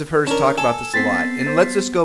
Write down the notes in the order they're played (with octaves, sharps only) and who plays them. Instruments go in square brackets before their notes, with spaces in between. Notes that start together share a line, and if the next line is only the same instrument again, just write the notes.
[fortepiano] C#4 D4 [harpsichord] A#4 A5
[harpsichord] A4 [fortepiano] G#5 [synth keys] E7
[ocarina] B3 [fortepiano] C4 [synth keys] A6 B6 C7
[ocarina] B3 [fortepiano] C5